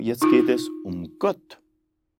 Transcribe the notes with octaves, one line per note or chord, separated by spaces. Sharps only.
D#4 F4